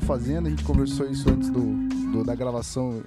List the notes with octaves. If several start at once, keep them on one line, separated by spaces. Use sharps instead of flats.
D2
C#3
C4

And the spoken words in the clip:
fazendo. A gente conversou isso antes do, do da gravação